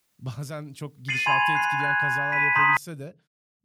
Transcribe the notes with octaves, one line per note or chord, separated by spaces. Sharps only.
A6 C7 C#7 D#7 F#7
G#5 B5 C6 G#6 D#7 F7
F#6 C7
F#6 G#6
B5 B6 D#7
A#5 C6 D#6 G6 B6